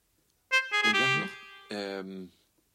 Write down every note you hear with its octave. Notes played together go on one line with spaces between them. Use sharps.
C5
G#4
G#4
G4